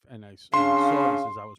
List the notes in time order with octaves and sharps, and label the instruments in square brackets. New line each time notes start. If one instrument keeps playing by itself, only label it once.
[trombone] C#3 [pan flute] D4 [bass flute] F5 [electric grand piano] C6